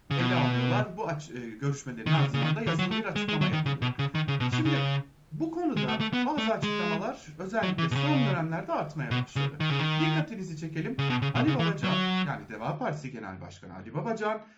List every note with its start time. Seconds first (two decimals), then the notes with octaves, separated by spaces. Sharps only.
0.11 C#3
0.19 B2
2.06 D#3
2.17 C#3
2.34 C#3
2.42 D#3
2.67 E3
2.79 F#3
2.91 A3
3.16 G#3
3.28 G#3
3.41 F#3
3.53 D#3
3.66 C#3
3.82 B2
3.99 C#3
4.15 D#3
4.28 C#3
4.40 B2
4.52 B2
4.65 C#3
5.77 G#3
5.88 A3
6.01 A3
6.13 B3
6.38 A3
6.63 G#3
7.63 F#3
7.78 E3
7.91 B2
7.95 C#3
9.11 B2
9.36 C#3
9.60 D#3
9.70 C#3
9.80 D#3
10.99 C#3
11.10 B2
11.22 C#3
11.35 B2
11.47 C#3
11.59 E3
11.84 F#3